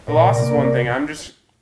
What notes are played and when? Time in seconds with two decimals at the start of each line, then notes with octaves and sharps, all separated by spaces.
0.08 A#2 A#4 D5
0.26 C3
0.42 A#3
0.57 C3